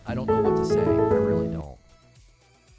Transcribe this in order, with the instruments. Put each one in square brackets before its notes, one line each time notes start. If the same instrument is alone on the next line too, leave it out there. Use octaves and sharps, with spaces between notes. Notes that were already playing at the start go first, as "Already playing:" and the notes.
[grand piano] A1
A1 A4
G#4
E3 F#4 A4
A2 G#4
A4
A1 E4 G#4
A4
A1 G#4 B4
E3